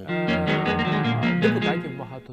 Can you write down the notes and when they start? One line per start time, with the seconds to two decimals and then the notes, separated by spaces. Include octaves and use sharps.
0.09 F3
0.28 F2 A#3 C#4
0.47 D#3 F#3 G#3 B3
0.66 F2 G#3 B3
0.79 A#3
0.85 D#3 F#3
0.92 G#3
1.04 A#2 A#3
1.23 F3 A#3
1.42 A#2 G#3 B3
1.62 F3 G#3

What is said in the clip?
Е, депутатів багато